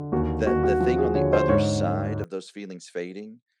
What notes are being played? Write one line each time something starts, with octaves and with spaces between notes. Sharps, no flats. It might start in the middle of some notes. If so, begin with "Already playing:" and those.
Already playing: D3
D#2 F#4
D#2 F#4
F#4
F3
G#4
D3 C#5
C5
G#2 C#5